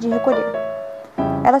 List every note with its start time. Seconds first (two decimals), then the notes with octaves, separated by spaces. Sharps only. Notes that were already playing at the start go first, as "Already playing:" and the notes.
Already playing: A2 E3
0.11 C#5 E5
0.32 A#4 D5
0.54 C#5 E5
1.18 F2 C#3 G3 C#4 E4 E5 G5